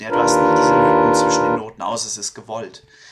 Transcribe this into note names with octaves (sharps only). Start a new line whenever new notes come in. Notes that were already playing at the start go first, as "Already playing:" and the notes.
D#2 D4 F4 A#4 B4